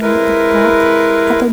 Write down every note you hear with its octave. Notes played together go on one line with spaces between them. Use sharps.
G#3 E4 A#4 B4